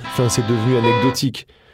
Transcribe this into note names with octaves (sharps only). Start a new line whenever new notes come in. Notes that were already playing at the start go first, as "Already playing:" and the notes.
C4 E4
B4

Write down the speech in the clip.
Enfin, c'est devenu anecdotique.